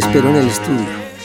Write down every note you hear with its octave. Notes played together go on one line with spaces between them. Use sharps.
G#2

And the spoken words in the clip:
espero en el estudio.